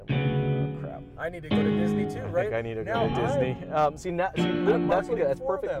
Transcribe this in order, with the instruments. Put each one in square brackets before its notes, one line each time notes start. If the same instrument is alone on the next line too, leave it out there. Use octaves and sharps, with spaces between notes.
[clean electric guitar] D2 C#3 F#3 B3
G#2 D#3 G#3 C#4 F#4
F2 C#3 F#3 A#3 C#4
F3 A#3 D4 F#4 A4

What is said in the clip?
I'm like, oh crap. I need to go to Disney too, I right? think I need to Now, go to Disney. Um, see, now, see, I'm that's what—that's perfect them.